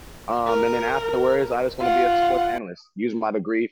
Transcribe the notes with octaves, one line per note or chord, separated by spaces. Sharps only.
A#4
F4 F#5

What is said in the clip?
Um, and then afterwards, I just want to be a sports analyst, use my degree